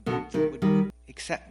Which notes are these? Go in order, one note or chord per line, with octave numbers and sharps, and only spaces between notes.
B2 D3
C3 D#3
D#3 G3